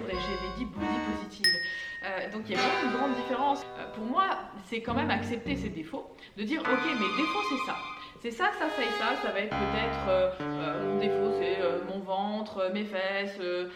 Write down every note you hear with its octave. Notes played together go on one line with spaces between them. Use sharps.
G#1 C5 C#5 F#5
D#2 D3 D#4 F#4
A#6
B2 B3 G4
F#1 G2 A#3
C2 F#2
D3 B3 C6 D6 D#6
G#4
C#2
D3
G2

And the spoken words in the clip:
vrai, j'avais dit body positive. Euh, donc il y a vraiment une grande différence. Pour moi, c'est quand même accepter ses défauts, de dire, ok, mes défauts c'est ça. C'est ça, ça, ça et ça, ça va être peut-être, euh, euh, mon défaut c'est euh, mon ventre, mes fesses,